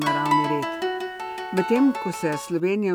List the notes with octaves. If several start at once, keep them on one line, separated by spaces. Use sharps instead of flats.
C#6
E4 B5
A4
B5
E4
E4
F#4
F#4
A4
F#4
A4 F#5
C#5
A4
A4
C#5